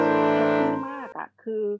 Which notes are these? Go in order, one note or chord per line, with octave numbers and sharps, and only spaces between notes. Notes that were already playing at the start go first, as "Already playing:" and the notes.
Already playing: A2 E3 A3 D4 A#4 C5